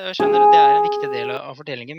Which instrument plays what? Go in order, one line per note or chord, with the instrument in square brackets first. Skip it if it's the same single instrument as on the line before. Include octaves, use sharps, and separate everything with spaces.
[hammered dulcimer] G#4